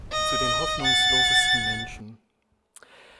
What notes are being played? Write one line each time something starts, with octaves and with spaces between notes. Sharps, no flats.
D#5
F#5 A6